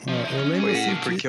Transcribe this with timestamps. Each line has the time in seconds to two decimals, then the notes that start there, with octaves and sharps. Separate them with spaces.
0.09 F3 C#4
0.25 E4 D#5
0.38 C#4
0.60 G#4
0.75 F#5
0.89 D4 A#4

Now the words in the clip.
Ah, eu lembro foi assim porque que...